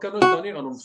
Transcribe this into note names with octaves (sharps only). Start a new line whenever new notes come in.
F#4